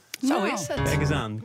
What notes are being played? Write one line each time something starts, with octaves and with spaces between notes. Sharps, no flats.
D5
D1 A1 C#3 G#4
E1 G2 B2 D3 D#3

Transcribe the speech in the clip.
zo nou, is het. Kijk eens aan.